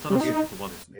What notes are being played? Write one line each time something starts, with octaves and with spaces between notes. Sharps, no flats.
G3
C4
D#4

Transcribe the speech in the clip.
新しい言葉ですね。